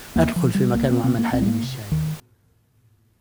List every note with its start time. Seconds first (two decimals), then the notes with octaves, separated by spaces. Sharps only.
0.16 D#2 A#3
0.36 F3
0.55 G3
0.74 C2 A#3
0.90 C4
1.03 C3 C4
1.19 A#3
1.33 C2 C4
1.42 G3
1.47 A#3
1.63 C3
1.92 D#2 D#3